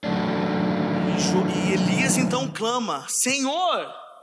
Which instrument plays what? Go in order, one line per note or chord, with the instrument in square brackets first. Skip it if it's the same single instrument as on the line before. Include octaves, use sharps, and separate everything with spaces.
[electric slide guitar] D#3 E3 F#3 A3 C#4 D4